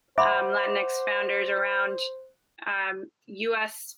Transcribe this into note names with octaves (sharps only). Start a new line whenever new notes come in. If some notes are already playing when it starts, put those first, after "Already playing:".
C5 E5 F#5 B5 C6 D6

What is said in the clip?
um, Latinx founders around um, U.S.